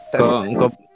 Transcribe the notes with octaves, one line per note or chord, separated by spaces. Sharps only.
F3 A3 D4 G4
F3 A3 D4 G4